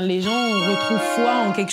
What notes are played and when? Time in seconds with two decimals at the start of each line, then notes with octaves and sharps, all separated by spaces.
0.23 C#6 F6
0.59 C#4 D#4
0.97 F4 F5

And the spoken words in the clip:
les gens retrouvent foi en quelque